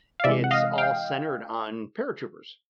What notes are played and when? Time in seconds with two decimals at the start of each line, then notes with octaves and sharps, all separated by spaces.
0.20 F5
0.24 C3 E3 G#3 D5 E5
0.44 F#5
0.51 D#5 F5
0.78 F5 G5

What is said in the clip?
it's all centered on paratroopers